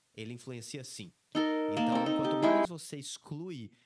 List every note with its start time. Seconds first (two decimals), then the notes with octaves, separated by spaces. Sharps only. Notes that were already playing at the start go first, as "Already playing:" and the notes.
1.35 D#4 A4 A#4
1.77 A#3 A5
1.92 C4 A4
2.06 D#4
2.25 G4
2.42 G#3 E4 G4